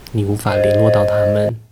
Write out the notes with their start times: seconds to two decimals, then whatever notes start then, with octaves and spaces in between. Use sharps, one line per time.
0.47 C5 D#5